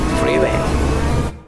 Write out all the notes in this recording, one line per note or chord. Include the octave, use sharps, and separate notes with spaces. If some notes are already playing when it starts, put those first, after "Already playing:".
C3 F#3 A3 E4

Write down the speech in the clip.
Freeway.